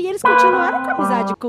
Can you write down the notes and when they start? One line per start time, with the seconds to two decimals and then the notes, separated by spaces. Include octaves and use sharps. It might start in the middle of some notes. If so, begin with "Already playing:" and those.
0.24 A#3 B4
0.53 C4
0.98 G3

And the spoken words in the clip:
e eles continuaram com a amizade com